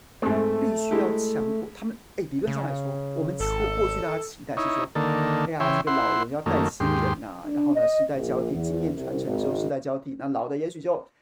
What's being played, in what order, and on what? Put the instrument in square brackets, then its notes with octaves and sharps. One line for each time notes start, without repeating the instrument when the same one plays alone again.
[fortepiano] G#2 C4 [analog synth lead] A3
[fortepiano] G#3 E4 G4
[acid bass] C#3
[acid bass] G#1 [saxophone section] A4
[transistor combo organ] D#4 E4 C#5
D3 D#3 A#3 A4
C#3 E3 C#5 E5 G5 C6
E4 C5 F#5 C6
F#2 D#3 A3 A#3
D#2 G#2 G4 C6
[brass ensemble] D4
D#5
A#1
E2
C2
G#1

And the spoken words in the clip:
必须要强迫他们。哎、理论上来说，我们过去大家期待是说，哎呀，这个老人要带新人呐、啊，然后呢，世代交替，经验传承之后，世代交替，那老的也许就